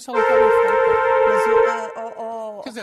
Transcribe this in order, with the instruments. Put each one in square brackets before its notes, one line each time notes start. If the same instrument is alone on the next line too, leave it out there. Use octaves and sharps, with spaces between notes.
[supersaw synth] A4 A#4 C5